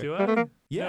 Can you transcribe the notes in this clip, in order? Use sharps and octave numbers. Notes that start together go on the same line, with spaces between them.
G3
A3
A#3